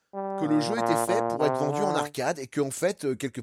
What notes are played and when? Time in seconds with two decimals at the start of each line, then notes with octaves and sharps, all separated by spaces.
0.14 G3
0.45 A#2
0.77 A#2
1.07 A#2
1.39 C3
1.70 D3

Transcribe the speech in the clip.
Que le jeu était fait pour être vendu en arcade et qu'en fait euh, quelque